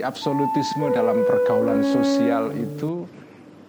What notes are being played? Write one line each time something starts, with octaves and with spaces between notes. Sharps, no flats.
A5
B4
C#4
D3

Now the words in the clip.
absolutisme dalam pergaulan sosial itu